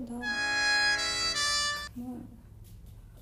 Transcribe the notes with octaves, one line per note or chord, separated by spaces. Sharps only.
G#3 C#4 E4 G#5
E5
D5